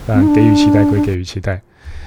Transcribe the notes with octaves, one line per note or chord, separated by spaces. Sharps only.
C4
D#4
D4
D4